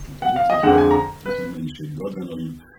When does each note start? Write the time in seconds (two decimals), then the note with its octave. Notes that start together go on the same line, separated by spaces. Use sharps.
0.22 F#5
0.36 F5
0.50 D#5
0.63 F2 D3 G#3 F#5
0.78 G#5
0.91 A#5
1.26 B4